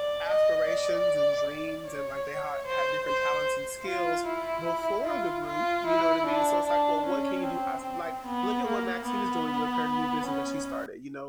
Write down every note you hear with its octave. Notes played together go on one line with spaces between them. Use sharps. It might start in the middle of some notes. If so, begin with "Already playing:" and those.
Already playing: D5
D#5
D5
D5
C#5
C5
C5
F4
E4
F4
F4
E4
D4
D4
C#4
C4
B3
A#3
B3
C#4